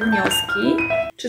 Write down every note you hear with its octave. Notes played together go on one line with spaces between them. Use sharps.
G6
A5
F7
F6
E4
D#7
E5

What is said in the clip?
wnioski, czy